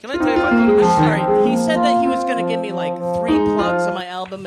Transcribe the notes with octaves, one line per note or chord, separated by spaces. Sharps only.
F4
C4 D#4
F4
A#3 C4
G#3
F3 C4
D#3
F3 C4
G#3
F3 A#3
A#3 F4
C4 F4
F3
F3
F3
G#3 D#4
F3 F4